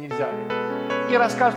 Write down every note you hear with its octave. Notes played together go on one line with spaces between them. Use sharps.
B2 A4
G#3
B2 A4 B4
C#4
B2 B4 C#5
G#3
B2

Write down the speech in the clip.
не взяли. И рассказывают